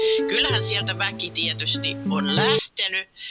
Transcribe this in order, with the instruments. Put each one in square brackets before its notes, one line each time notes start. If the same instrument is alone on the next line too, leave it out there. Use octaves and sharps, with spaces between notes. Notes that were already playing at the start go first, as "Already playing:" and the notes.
Already playing: [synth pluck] A4
C#4
A2 G4
A2
A2
A2
C#4
G3
G4
C#3 A4